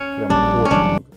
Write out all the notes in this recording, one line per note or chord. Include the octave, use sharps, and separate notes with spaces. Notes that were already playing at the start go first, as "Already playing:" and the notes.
Already playing: C#4
A#1 A#2 G3 D4
C#4
F#1 F#2 E3 G3 D4